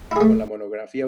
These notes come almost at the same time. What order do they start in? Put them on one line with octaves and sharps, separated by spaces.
E4 G#4 A3